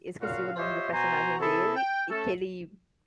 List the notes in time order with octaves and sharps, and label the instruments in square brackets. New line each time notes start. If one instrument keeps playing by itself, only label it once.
[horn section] A#2 C#3 F#4 F5
F4 G4 C5 C#5 D#5 E5
B2 F#4 C5 G#5 A#5
C3 E4 G#4 A4
G5
A3 C#4 A4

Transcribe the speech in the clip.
eu Esqueci o nome do personagem dele. E que ele